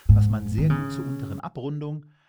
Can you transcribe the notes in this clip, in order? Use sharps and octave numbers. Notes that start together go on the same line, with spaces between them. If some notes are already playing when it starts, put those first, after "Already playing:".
G#2
D#3
C#3